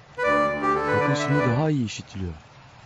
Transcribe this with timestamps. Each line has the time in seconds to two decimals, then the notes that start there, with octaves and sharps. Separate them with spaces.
0.18 B4
0.23 D2 D5
0.49 D2
0.62 G4
0.75 D3 A4
0.87 B4
1.00 D3 D5
1.19 E5
1.26 D2 B4
1.39 D5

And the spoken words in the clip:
Bakın şimdi daha iyi işitiliyor.